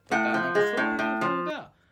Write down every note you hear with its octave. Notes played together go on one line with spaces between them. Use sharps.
A2 F#5
F3
G#3
A2
A2
F3